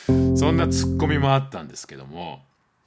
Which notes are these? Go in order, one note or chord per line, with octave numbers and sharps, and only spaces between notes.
F1 C3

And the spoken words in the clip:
そんなツッコミもあったんですけども